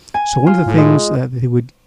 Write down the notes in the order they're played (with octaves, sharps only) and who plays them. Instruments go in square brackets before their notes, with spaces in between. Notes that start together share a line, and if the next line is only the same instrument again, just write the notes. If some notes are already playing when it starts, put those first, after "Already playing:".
[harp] G#5
F4
[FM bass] A2
[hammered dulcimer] G#3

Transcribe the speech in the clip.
So one of the things that they would,